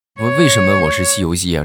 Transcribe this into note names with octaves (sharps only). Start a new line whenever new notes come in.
C#5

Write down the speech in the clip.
我为什么我是《西游记》啊？